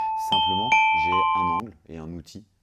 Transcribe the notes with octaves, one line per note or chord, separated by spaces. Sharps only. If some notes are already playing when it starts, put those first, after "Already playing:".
Already playing: A5
A5 G7
A5 D7
C6